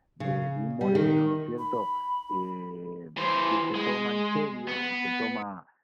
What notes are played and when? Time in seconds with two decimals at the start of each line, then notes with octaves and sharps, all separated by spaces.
0.20 C#3
0.81 G3
0.95 D#3
1.59 B5
3.17 E3 C5
3.75 G#3
4.69 B3